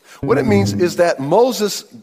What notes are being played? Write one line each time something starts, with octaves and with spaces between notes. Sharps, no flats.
C#3
C3
G#2
G2